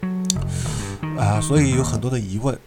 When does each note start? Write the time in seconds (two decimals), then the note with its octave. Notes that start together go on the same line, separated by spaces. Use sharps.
0.03 F#3
0.35 F1
0.64 D1
0.79 G2
1.03 D#3
1.21 D#3
1.35 D#3
1.56 E2
1.72 D#2